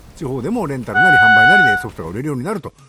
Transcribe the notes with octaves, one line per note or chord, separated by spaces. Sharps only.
F#5